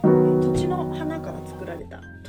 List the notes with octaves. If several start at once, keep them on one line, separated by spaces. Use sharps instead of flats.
D#3 F#3 B3 F#4